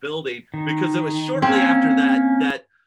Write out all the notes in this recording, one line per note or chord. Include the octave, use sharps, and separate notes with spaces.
D#3
A#3 C4 C#4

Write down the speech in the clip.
building because it was shortly after that that